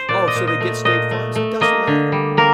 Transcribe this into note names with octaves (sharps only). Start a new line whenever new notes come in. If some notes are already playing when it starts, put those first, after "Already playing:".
Already playing: C5
A#2 D5
D#5
A#2
D#5
A3
A#2 D#5
A3
A3
A#3 D#5
D3
G3
A#3 A#4